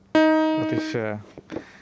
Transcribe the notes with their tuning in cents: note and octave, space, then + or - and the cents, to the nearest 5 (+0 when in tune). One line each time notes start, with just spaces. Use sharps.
D#4 +15